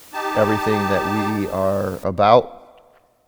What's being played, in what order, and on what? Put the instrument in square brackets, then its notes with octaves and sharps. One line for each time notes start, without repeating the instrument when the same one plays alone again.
[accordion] D#4 G4 A5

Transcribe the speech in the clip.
everything that we are about